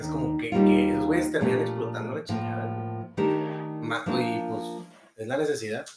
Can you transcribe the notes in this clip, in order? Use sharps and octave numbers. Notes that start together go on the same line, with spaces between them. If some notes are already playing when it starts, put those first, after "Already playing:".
Already playing: D#2 D#3 D4
D#2 D#3 G3 A#3 F4
A#2 F3 A3 D4 G4
A2 F3 A#3 F4
D#3 A3 D4 G4 A#4
F3 A#3 D4 F4